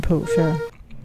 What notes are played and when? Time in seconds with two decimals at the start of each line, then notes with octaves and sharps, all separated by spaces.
0.21 A#4